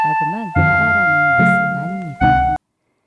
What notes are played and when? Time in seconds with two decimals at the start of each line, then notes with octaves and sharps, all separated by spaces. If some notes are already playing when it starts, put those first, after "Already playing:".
Already playing: A5
0.56 F#2 D#3 F#3 C4 F5
1.39 C#3 F#3 A3
2.21 C#2 C3 D#3 F#5